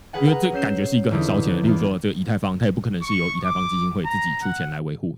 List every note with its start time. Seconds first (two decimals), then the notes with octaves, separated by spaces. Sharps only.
0.13 A#3 G#4 B4 F#5 G#5
0.27 F#5 G#5 A#5
0.52 F#3 C#4 G6 C7 E7
1.11 E2 D3 F3 D#4 E4
1.63 E3 A#3 B3
3.02 C#6
3.43 D6
4.05 A#5
4.42 F#5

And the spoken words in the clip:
因为这感觉是一个很烧钱的，例如说这个以太坊，它也不可能是由以太坊基金会自己出钱来维护。